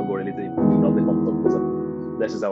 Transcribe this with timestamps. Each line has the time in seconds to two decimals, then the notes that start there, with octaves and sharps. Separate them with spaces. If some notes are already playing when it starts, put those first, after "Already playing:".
Already playing: E2 C#3 F#5
0.57 E2 D#3 G#3
1.46 F#4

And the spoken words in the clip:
går det litt inn på hvordan de fant opp konseptet. Det syns jeg